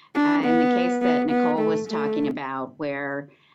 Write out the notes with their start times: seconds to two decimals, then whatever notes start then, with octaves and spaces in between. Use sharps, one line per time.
0.15 D4
0.44 B3
1.02 B3
1.30 B3
1.59 A3
1.88 A3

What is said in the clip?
uh, in the case that Nicole was talking about, where